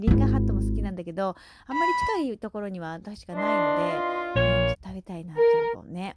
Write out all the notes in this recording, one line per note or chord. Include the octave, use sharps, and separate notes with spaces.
G#1 E4
B5
E3 D4 D#5 C6
F4
A#1 A#2 C#5
A#4